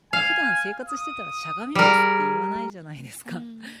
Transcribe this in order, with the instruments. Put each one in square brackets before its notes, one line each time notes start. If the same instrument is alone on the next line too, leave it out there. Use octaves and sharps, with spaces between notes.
[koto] F5 [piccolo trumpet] G#5
[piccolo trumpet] D#6
[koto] G3 A#4 [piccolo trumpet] G#4